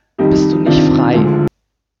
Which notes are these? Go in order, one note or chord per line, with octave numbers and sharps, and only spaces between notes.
F2 D#3 G3 D#4 G4
F2 C3 D#3 D4 F4
D2 D3 F3 G#3